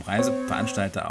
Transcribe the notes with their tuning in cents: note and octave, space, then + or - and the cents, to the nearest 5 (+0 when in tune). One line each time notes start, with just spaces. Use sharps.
C4 -35 C#5 -15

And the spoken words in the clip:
Reiseveranstalter